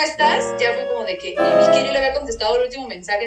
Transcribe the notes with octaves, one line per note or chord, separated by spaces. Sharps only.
A#2 G3 A#3 C#5
C#3 F3 G#3 C4 E4 D5
D#5
E5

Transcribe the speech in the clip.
estás? Ya fue como de que, y vi que yo le había contestado el último mensaje,